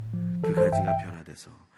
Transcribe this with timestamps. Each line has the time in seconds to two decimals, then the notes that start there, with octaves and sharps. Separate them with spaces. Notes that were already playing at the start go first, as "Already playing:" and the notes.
Already playing: A2
0.14 F3
0.43 E3 A4
0.57 A4 C5
0.72 G2 E5 G5
0.88 E5 G5